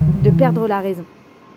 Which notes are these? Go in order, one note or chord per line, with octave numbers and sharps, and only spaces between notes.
D#3
F#3
G3
C#3
E3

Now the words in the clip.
de perdre la raison.